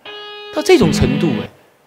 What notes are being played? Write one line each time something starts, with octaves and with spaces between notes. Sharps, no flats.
G#4
A#2 E3 G#3 A#3 B3